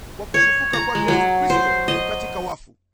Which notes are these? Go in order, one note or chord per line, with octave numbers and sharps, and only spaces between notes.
C#5
A#5
G#3
F#3
C5
D#5